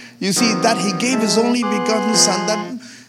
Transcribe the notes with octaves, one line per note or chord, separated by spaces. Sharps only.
D#3 F#3 B3 C4
G#3 E5 A5
B3 G#4 C6 D6 F#6
F3 D#5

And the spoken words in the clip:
you see, that he gave his only begotten son that